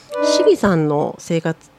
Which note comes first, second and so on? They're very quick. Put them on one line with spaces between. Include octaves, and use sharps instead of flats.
D5 B4 D4 D#4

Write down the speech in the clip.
市議さんの生活